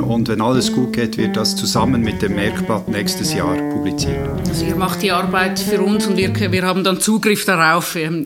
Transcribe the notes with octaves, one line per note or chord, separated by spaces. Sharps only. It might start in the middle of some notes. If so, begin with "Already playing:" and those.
Already playing: C2 B2
G#3
A3
G3
G1 F2 C#3 G3
F#3
F3
F#3
F#3
F#3
F#3
D#3
D3
F1 D#2 C#3
F#3
F3
E3
F3
F#3
F#3
G3
G3
G#3
A3
A1 G#2 A#3